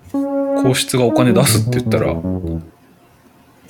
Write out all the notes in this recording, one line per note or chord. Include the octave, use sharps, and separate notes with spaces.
C#4
D#4
F#3
A2
B2
A2
E2
F#2
E2